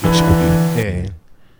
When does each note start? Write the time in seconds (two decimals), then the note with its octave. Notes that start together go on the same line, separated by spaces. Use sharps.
0.04 D3 E3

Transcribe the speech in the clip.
역시 고기. 예.